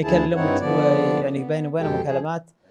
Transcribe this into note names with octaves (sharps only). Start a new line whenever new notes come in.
D2 D3 F3 E4 G#4 A5
G2 C4 D#4 E4 C#5 F#5
D3 F3 B3 D5
B3
F2 B2 G#3 G4 A4 G5
F3 G#4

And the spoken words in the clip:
يكلم ويت- ويعني بيني وبينه مكالمات